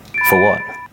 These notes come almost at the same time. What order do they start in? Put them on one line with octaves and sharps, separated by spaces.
D7 A6 B5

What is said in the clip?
For what?